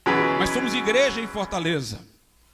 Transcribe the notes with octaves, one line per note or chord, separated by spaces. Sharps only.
F#2 B2 E3 G#4 B4 A#5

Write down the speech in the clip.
mas somos igreja em fortaleza.